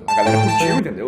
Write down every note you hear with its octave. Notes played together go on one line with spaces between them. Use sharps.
A5
A2 G5
A5
E3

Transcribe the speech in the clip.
A galera curtiu, entendeu?